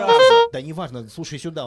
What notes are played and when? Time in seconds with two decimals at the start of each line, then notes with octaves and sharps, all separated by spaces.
0.09 A#4
0.19 C5
0.30 A#4